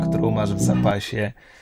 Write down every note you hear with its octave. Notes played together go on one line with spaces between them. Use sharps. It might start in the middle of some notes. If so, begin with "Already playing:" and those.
Already playing: C2 C3 E3
B1 B2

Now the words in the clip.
którą masz w zapasie.